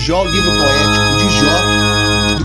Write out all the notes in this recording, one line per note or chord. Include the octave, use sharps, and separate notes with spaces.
G#2 D#6 G#6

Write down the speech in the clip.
Jó, livro poético de Jó, do